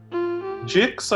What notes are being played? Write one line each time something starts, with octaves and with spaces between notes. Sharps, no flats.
F4
G4